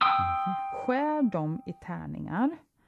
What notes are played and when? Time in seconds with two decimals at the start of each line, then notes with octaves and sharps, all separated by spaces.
0.01 G5 C6 D#6 E6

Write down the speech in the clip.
Mhm. skär dem i tärningar,